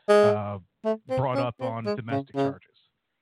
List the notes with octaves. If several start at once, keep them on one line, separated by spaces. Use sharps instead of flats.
G#3
A3
C4
C#4
C4
G#3
C#3
C#3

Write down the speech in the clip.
uh, brought up on domestic charges.